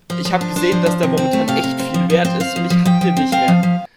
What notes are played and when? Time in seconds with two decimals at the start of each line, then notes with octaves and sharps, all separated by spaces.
0.10 F3
0.25 F3
0.41 D4
0.56 D4 C5
0.72 F3
0.86 F3
1.03 C3
1.18 C4
1.33 A3
1.48 C3 F5
1.64 C3
1.79 C4
1.94 F3
2.10 F3
2.25 C4
2.40 C4 F5
2.56 F3
2.70 F3
2.85 F3 G5
3.01 F3
3.17 C4
3.32 C4 F5
3.48 F3
3.63 F3